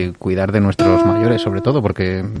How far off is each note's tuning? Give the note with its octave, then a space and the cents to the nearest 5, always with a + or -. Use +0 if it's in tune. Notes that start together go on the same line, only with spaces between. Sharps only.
E4 +30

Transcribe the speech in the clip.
cuidar de nuestros mayores, sobre todo, porque,